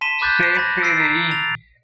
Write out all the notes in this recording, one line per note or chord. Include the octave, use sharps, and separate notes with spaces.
A5 C6 B6 D#7 E7 G7
B5 D6 F#6 G6 A6 B6
B5 G#6 A#6
E6 A6 C7 D7
A#5 C7
A6 F7